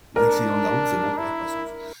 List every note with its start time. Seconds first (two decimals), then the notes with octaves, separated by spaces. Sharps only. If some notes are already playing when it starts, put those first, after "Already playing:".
0.16 D4 A#4
1.18 E4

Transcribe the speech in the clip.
Les accidents de la route, c'est bon pour la croissance.